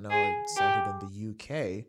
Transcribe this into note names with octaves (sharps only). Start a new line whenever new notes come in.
G#4
G4